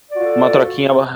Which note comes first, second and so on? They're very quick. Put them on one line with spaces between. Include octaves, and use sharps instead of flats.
D5 F#4 F4 A4